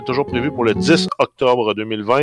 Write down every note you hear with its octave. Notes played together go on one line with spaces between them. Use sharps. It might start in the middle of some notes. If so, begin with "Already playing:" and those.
Already playing: G#4
G#3
A4
C4 G#4
A2
F#3 A4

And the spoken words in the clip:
est toujours prévue pour le 10 octobre 2020.